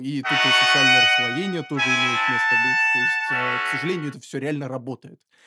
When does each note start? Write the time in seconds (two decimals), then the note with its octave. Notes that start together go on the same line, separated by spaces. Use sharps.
0.25 A3 D#4 F#4 D#5 F#5
1.77 C4 E4 E5 G#5
2.15 F#5 A5
3.29 A3 C#4 F#4